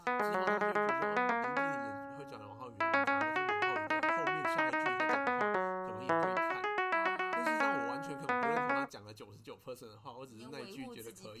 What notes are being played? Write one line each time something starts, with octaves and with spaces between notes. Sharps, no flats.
B3
G#3
F#3
G#3
G#3
G#3
E4
G#3
B3
A#3
B3
C#4
E4
C#4
C#4
D#4
F#4
G#4
F#4
D#4
D#4
D#4
E4
F#4
E4
D#4
D#4
F#4
D#4
B3
C#4
B3
G#3
F#3
E3
F#3
E4
F#4
G#4
F#4
E4
F#4
F#4
E4
D#4
C#4
B3
A#3
B3
C#4